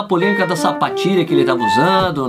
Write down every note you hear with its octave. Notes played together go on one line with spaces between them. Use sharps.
A#4
D4
G4
F4
A5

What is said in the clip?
a polêmica da sapatilha que ele estava usando,